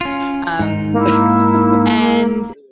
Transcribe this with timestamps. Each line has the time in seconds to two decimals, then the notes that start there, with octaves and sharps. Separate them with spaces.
0.01 C#4 F4
0.59 G#2 D#4
0.94 A#3 E4